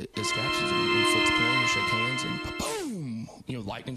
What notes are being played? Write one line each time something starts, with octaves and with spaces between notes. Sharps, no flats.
D#4 F4 C6 E6